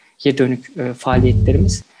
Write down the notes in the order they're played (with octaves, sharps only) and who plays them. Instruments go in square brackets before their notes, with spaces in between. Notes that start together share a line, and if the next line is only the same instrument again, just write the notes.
[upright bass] G#1 F2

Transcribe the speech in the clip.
dönük e, faaliyetlerimiz